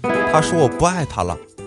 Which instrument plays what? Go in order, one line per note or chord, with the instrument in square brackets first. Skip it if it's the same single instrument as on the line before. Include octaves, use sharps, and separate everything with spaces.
[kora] B3
E4
G#4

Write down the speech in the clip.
她说我不爱她了。